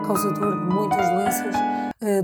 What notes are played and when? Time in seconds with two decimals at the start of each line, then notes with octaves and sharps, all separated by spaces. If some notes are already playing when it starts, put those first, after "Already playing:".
Already playing: D#3 G#3 D4 G#4 B5
0.15 D#6
0.43 D#6
0.70 B5
0.91 F#5
0.99 F5
1.26 G#3 B3 D4 F#5
1.54 G#5